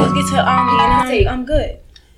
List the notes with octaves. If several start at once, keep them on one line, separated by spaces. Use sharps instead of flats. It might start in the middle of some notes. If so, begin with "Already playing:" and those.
Already playing: F#2 D#3 F#3 C#6 E6
C#6
B5 D#6
B5 D#6
G#5 B5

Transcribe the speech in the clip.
do is oh. get to Olney, and then I'm good.